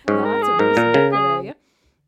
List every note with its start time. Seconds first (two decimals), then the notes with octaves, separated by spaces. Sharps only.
0.07 G#2 C#4
0.25 A#4
0.42 G#4
0.59 G#2 A#4
0.77 A#2
0.94 C#3
1.12 G#4